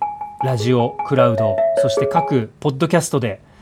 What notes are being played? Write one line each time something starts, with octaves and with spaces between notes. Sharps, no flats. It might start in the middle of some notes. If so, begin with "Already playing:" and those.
G#5
G#5
G#5
G#4
G#5
G#5
C#5
E5
E5
C#5
G#4
G#5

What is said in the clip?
ラジオクラウドそして各ポッドキャストで、